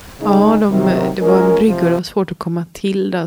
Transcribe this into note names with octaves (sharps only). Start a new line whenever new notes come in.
C#3 G#3 D#4 G#4
C3 D#3 F#3
G#3 C#4 F4 A#4
C3 F3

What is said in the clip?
Ja, de, det var en brygga och det var svårt att komma till där.